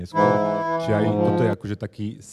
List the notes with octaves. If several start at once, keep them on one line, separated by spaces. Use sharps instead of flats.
G#2 E3 E4
E3
E3
G#2
F3